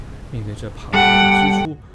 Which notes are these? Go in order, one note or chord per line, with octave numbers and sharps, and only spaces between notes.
G3 A4 F#5 G5